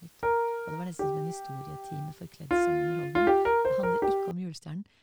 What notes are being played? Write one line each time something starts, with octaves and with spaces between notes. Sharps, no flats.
A#4
G4
F4
F4
G4
A#4
C5
A#4
G4